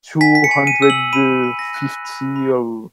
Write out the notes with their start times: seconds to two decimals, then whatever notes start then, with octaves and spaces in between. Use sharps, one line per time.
0.21 G#5 B6
0.35 B6
0.44 C#7
0.51 G#5
0.67 D#7
0.82 E6
0.90 F#7
1.13 B5 D#7
1.43 B5
1.59 A#6
1.74 F#6
2.05 B5
2.36 B5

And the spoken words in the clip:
250 or